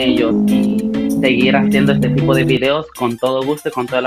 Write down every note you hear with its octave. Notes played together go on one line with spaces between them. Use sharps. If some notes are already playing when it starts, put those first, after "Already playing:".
Already playing: C4
D#4
G#3
C4
A3
C#4
E3
G#3
G#3
D3
B3
E4